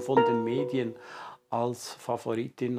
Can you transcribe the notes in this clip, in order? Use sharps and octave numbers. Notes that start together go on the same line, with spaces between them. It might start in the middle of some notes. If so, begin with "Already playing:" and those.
Already playing: F#4 B4
A#4 A#5
F#4 B4